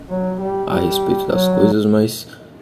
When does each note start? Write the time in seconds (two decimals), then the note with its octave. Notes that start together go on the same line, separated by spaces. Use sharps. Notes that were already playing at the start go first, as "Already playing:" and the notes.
0.09 F#3
0.41 G3
0.72 G3
1.32 F#3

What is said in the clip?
a respeito das coisas, mas